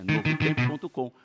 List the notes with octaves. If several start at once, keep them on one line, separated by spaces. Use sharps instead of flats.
D#3
D#3
D#3
B2